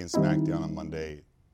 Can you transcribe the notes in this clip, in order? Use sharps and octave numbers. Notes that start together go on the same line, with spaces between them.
D#3 G3 C4 D#4 E4